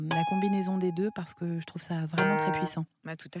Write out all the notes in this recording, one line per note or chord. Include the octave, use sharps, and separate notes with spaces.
G#5
D#3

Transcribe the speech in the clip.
la combinaison des deux parce que je trouve ça vraiment très puissant Bah, Tout à